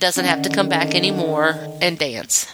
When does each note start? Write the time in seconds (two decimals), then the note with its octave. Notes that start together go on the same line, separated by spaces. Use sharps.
0.16 D3 D#3 C#4 F#5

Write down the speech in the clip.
doesn't have to come back anymore and dance.